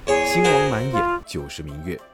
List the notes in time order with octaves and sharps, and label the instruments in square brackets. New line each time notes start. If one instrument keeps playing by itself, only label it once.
[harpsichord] E2 C#5 [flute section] G#4
[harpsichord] F#4 A#4 C5
[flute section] F4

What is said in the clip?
星王满眼就是明月。